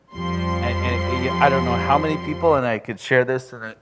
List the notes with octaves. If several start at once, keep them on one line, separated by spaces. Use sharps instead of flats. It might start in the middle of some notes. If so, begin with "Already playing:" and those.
F2 F3 G3 C6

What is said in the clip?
And, and, I don't know how many people, and I could share this in a,